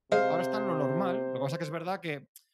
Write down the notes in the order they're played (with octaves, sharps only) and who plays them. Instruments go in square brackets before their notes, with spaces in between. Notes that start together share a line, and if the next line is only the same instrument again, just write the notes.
[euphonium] C3 [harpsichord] G#3 [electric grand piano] C5 [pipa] F5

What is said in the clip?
ahora está en lo normal. Lo que pasa que es verdad que,